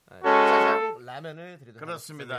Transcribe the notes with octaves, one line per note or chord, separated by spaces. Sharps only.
G#3 C#4 F#4 A4